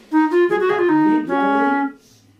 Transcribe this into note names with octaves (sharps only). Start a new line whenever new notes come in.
D#4
F4
G#4
F#4
G#4
F4
D#4
C#4